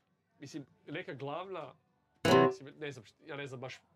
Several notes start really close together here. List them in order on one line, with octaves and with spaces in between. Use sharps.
E3 F#3 C3